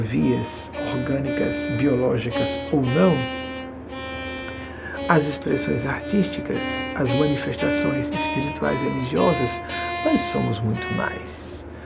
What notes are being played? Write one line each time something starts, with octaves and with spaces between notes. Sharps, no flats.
D#4
D4
D4
C#4
C4
C4
C#4
D4
D4
C4
C#4
D4
D#4
E4
F4
F4
F#4